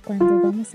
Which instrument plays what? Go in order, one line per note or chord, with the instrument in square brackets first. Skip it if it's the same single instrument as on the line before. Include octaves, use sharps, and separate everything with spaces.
[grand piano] F4